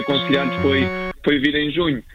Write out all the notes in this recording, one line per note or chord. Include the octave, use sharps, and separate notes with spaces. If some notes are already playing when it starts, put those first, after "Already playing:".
Already playing: C#5
F3
F3
F#2
F#3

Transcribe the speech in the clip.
aconselhado foi, foi vir em junho.